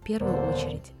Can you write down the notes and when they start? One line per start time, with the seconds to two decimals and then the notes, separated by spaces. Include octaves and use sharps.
0.21 D#1 D#2 D3 B3 A#4 C5 D5